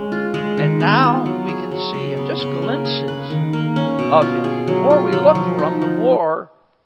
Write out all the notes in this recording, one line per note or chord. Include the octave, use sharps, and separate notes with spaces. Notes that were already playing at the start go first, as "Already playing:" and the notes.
Already playing: G#3 C#4
F4
G#3
D#3
B3
F4
F#3
G#4
F#3
C#3
B3
C#3
A#3
G#4
B4
D#3
A#3
C#4
B2
F4
G#4
F#3
F4
F#3
F3
D#4
F3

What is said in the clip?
And now we can see Him. Just glimpses of Him. But the more we look for Him, the more